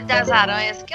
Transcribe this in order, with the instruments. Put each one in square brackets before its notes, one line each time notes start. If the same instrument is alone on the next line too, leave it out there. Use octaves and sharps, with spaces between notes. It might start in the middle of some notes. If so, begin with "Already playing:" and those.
Already playing: [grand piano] A2
[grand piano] F#3 [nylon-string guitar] D#5
[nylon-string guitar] D5
C5
D5
[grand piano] F#4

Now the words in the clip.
das aranhas aqui,